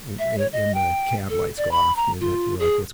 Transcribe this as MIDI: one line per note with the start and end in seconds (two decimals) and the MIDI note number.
0.19 0.36 76
0.38 0.47 73
0.53 0.74 75
0.74 1.14 79
1.29 1.46 69
1.57 1.69 74
1.71 1.94 83
1.96 2.11 82
2.20 2.54 65
2.59 2.78 68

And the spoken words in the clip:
in, in, the cab. Lights go off. That's we're like, what's